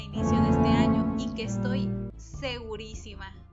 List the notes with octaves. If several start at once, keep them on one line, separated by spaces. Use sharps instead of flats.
F#1 E2 F3 A3 B3 C#4
A#2 G3